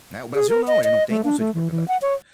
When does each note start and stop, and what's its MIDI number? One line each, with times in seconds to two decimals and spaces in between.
0.35 0.47 68
0.49 0.61 70
0.67 0.80 75
0.84 1.03 75
1.10 1.21 57
1.24 1.38 62
1.39 1.53 57
1.54 1.68 52
1.71 1.86 52
1.88 1.97 78
2.02 2.14 73